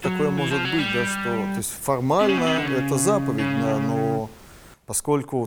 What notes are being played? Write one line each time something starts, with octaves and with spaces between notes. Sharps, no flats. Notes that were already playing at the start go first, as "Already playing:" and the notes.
F#3
E3
F3
F#3
G3
C3
C#3
B2
C3
D3
C#3
C#3